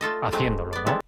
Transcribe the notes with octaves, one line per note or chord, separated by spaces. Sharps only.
A3 F4 A4 D#5
F#3 G#3 A3 C4
B3 D5
G3 G#3 B3 C4 E4 A4